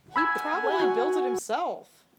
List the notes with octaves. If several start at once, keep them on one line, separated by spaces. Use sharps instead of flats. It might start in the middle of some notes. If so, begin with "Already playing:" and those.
F#5 G#5 B5 E6 G#6
F#4